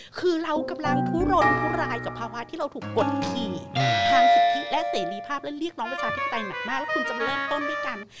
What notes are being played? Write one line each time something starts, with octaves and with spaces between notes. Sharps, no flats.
C4
C3 F#3 B3 G5
G1 D4
B1 G#5 D6 A#6
G#2 C#5
C#4 D4
F#2
D5 F5
F4
D5
C#5
C5
B4
A#5
D#5
A#4
C#4
D#5
D5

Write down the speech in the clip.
คือเรากำลังทุรนทุรายกับภาวะที่เราถูกกดขี่อืมทางสิทธิและเสรีภาพและเรียกร้องประชาธิปไตยหนักมากแล้วคุณจะมาเริ่มต้นด้วยกัน